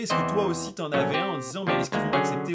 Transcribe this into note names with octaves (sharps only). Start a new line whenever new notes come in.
E2 E3 C4 C5 D#5
A#1 F#3 A3 C#4
C4 G4
D#2 F3 D4 G4
D2 G#3 A#3
D3 F#3 C#4 G#4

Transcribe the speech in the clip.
Est-ce que toi aussi, tu en avais un en disant, mais est-ce qu'ils vont m'accepter